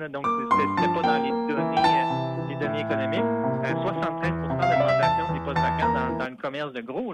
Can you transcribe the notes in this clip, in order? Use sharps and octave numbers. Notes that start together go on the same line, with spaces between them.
A#3 D6
G2 C6
F3 A5
A#3 G5
A#3
E3
G5
E3 A5
C3
E3
A2
A2
A#3
C3
E3
E3
E2
C3
F5
E5
C3 D5
E5
E2 A5
E2
E2 A5
A#3 A#5
E3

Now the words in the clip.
là. donc, c'était c'était pas dans les données, euh, les données économiques. euh, 73% d'augmentation des postes vacants dans, dans le commerce de gros.